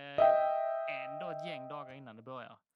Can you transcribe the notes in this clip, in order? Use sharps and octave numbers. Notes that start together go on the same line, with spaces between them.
D#5 E5 G5